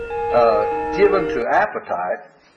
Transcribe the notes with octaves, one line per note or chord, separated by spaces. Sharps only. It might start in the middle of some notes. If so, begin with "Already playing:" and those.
Already playing: A#4
G#5
A#4
G#5
D#4
A#4
F5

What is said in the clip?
uh, given to appetite,